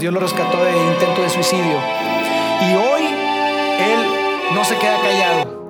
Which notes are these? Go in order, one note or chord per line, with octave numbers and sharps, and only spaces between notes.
B3 D4 F#4 C5
E4 A4 E5 G5
D4 G4 D5 A5
F#4 B4 F#5 A5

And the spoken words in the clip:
Dios lo rescató de intento de suicidio. Y hoy él no se queda callado.